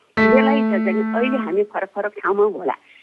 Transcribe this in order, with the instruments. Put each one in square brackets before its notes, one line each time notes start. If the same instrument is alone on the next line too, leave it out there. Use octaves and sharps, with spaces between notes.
[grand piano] A3 B6